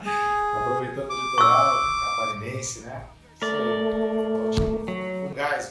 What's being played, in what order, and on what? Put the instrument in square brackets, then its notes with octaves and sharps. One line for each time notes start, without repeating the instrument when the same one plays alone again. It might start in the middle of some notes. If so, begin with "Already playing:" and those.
[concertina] G#4
D6
[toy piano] C#6 E6
[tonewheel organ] A3 [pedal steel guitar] A#4 D5
[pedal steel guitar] F#3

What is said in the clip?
Aproveitando o litoral catarinense, né? Isso aí, papai. Volte com gás,